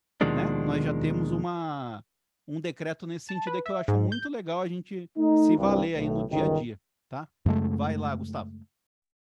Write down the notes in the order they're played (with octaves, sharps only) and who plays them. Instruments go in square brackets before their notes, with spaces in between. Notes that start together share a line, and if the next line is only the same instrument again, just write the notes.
[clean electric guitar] D#2 B2 D#3 F3 G#3 D4
[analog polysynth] A5
B4
E5
G#2
G6
[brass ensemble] A3 D#4
C2 G2
B1 A2
G1 C#2 D#3
[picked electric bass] F#2 C#3 G#3 A3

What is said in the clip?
né? Nós já temos uma, um decreto nesse sentido aí que eu acho muito legal a gente se valer aí no dia a dia, tá? Vai lá, Gustavo.